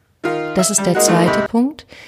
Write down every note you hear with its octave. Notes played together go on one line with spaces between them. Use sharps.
D#3 F4
E5
G3
G#3 A#3 D#4 F#4
D#3 E3 G#3 A3
G#2 C3 D#4 B5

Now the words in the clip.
Das ist der zweite Punkt.